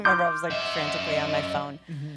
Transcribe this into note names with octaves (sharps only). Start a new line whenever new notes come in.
C6 D6 F6 G6
F#2 D#5 E5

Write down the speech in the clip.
Remember, I was like frantically on my phone.